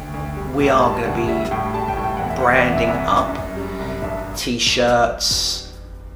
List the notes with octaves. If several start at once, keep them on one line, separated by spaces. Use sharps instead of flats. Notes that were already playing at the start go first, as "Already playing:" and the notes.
Already playing: D2 G5
D2
G3
A2
G3 A5
D2 F#5
G3 E5
A2 G5
G3 A5
G5
A2
G5
E2 F#5
E5
E2 F#5
D5
C2 E5
E5
C2 E5
F#2
F#2
G3
C2
G2 E5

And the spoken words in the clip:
we are going to be branding up t-shirts,